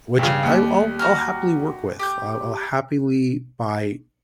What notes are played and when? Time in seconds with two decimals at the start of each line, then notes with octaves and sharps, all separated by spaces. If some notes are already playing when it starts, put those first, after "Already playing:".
0.19 G2 C#3
0.43 D#2 G3
0.99 F#4 A#5 F6
1.99 G4 G6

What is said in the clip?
which I, I'll I'll happily work with. I'll, I'll happily buy